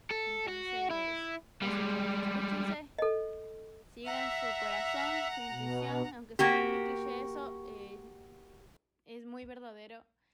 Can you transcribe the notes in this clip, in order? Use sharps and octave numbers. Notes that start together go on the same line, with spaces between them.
A4
F#4
E4
G3 G#3
A4 D#5
E5 F#5 A#5
B2
A#3 F#4 G4